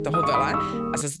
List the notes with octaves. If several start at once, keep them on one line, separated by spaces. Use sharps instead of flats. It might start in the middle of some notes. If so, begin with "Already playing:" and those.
Already playing: D#3 G#3
G#3 D#6
C#6
D#3 B5 D#6
G3 C#6 E6
A#3